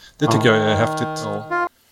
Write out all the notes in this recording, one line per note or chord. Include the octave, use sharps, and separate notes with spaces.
D#3
F4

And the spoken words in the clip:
Det tycker ja. jag är häftigt. Ja.